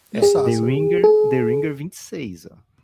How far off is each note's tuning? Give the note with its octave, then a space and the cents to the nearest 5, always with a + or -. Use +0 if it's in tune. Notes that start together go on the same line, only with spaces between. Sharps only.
G#4 -45
G#4 +45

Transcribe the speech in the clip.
E é, o Sasser? The Ringer, The Ringer 26, ó,